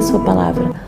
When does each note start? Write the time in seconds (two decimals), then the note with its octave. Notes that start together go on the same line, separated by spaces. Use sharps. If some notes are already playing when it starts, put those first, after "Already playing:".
Already playing: E3 A#3 E4
0.09 B3
0.25 E3
0.56 B3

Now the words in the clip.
Sua palavra,